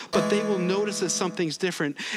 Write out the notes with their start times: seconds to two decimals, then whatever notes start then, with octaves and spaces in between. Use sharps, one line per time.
0.13 E3 G#3 A3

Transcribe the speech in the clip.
but they will notice that something's different.